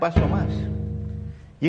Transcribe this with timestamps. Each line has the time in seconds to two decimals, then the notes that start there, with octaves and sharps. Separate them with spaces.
0.16 D#2 G#2 B2 D3